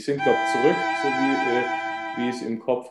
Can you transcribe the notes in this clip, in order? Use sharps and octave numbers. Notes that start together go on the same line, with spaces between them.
E4 G5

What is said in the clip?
sind, glaube ich, zurück, so wie, äh, wie ich es im Kopf